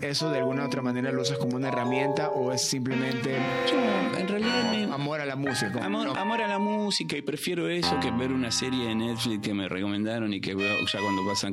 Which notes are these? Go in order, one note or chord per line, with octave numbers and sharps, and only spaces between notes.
F#4 A#4 E5 B5
B3 B4
A#4 C#5
D#5 F5 F#5 B5 C#6
G4 G#4 D5 G#5 A5
A#3
B3 C4 F4 B4
F#2 B3 F#6
D#5 G5 G#5
D4
D5 A#5
F2 G5
D#5
B5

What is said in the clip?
eso de alguna u otra manera lo usas como una herramienta o es simplemente No, para- en realidad me- amor a la música. como- Amor, no, amor a la música y prefiero eso que ver una serie de Netflix que me recomendaron y que veo ya cuando pasan